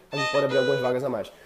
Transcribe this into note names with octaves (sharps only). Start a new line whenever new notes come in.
D#5 A5
B4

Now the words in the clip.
a gente pode abrir algumas vagas a mais.